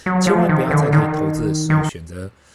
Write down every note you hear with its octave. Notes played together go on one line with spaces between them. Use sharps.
F#3
F3
D#3
D3
D#3
D#3